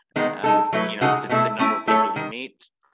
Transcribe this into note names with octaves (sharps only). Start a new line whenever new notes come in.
D#3 G#3 B3 D#4
G#3 D#4 A4
F#3 A3 E4 B4
C#3 G#3 D#4 F#4 A4
B2 A3 E4 A4 E5
A3 C#4 E4
A3 E4 A4 C#5
D#3